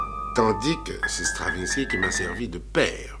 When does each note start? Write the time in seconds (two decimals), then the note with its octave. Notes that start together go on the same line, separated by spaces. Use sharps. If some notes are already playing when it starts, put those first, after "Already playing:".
Already playing: D6 D#6
0.36 A5
1.03 G#6
1.25 G6
1.48 G#6
1.70 A6
1.90 B6
2.03 A#6
2.15 A6